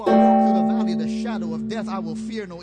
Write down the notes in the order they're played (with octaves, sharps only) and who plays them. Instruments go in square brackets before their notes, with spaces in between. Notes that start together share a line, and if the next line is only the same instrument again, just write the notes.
[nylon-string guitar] A3 F#4 C5 D5 G5